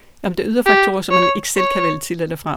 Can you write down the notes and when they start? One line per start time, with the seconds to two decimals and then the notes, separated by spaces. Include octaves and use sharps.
0.66 G4
1.11 C#5
1.57 C#5